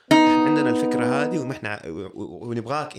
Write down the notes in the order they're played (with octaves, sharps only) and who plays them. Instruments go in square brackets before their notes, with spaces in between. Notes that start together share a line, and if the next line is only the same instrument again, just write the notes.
[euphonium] B3 [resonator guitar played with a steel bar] D#4